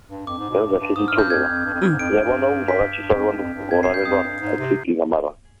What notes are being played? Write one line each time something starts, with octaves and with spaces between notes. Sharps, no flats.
G2
F2 D6
G#2
B2
G2
G2
G#2 D#6
F6
G2
G6
F2 G#6
F2
G2
F2
G2
G#2
F2 D7
G2
G2
B6
G2
F2
G2
F2
G2
F2 G#6
C7
G2
G6
F2 D#6
G2
G#2
C3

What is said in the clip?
yenza khe sithume la. Mm. yabona ukuvakatshisa abantu ngora bentwana akusidinga mara.